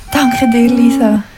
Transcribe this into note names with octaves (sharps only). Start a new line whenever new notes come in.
G5
A#3 C#4